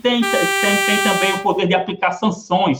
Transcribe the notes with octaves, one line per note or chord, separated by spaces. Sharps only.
G4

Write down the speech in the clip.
tem, tem, tem também o poder de aplicar sanções.